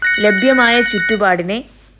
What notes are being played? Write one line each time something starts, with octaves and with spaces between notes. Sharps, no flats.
F#6 A#6 C#7